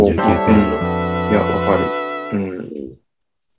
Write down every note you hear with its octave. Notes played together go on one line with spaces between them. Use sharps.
D3 G3 C4 D4 E4 C5 C#5 E5
F2 F#4 B4